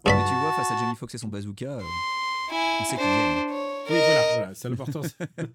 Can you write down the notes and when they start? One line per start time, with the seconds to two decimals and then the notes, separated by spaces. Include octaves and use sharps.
0.06 G2 F#4 D5 A5 B5
1.83 C6
2.49 E4 G#5
2.96 D4 C5
3.50 C#5
3.87 A#4 D#5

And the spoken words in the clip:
ouais, Mais bon. tu vois, face à Jamie Foxx et son bazooka, euh, on sait qui gagne. Oui, voilà, voilà, c'est l'important.